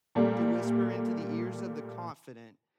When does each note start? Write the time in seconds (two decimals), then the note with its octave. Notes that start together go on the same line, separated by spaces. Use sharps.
0.15 A#2 G3 A3 A#3